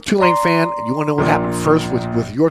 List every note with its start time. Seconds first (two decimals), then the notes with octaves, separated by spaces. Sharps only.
0.20 D5 A#5 C6
1.18 A#1 A#2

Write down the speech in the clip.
Tulane fan and you want to know what happened first with, with your